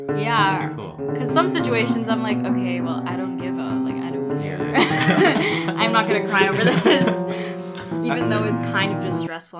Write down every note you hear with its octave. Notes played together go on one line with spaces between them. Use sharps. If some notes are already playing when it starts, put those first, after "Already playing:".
Already playing: C#3
D3
D#3
C#3
D3
C#3
C3
A#2
B2
B2
B2
B2
C3
C3
C3
C3
C3
C#3
D3
D3
D#3
C#3
E3
F#3
G3
G3
G3
F#3
F3
E3
A#2
B2
D#3
E3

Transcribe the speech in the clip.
Yeah. Okay, cool. Because some situations I'm like, okay, well, I don't give a like, I don't care. yeah, yeah. I'm not gonna cry over this, even That's though fair. it's kind of just stressful.